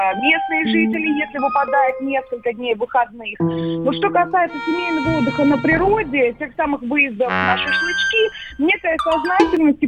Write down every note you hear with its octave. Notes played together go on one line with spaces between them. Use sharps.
G5
G5
A3
G#5
D#6
C5
E3
A#4
B2 D3
F#1
F#2
G6
D6
A#5
G6
E4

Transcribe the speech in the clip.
местные жители, если выпадает несколько дней выходных. Вот что касается семейного отдыха на природе, тех самых выездов на шашлычки, некая сознательность и